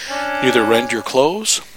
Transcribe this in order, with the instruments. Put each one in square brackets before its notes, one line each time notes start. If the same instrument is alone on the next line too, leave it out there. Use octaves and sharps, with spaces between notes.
[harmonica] C#4 D4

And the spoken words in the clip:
neither rend your clothes,